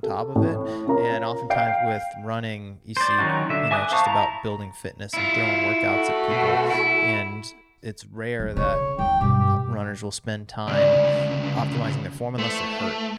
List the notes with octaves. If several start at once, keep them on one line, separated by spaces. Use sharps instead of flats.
A4
A2
C#4 F4 A#4 A#5
F5 G5 G6 C7 D7
C5 D5
D#3 F#3 C#4 D#4 F#4
D3 E5
E5 G#5 D6 D#6 F#6
C5 F5 A5 C#6
E4 A5 A#5
E4 F4
A3 F#4
B2
E4
F2
C#3 C#5
D#2 G5
G2 B2 G4
G4
D2 C#3 D5
A2 A3 B3 C5